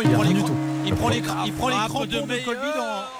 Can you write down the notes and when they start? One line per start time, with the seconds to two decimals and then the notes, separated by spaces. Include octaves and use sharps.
0.05 C#3 D#4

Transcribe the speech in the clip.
Il Il, y a prend rien les, du tout. il prend les, il prend les crampons de de, Colby dans,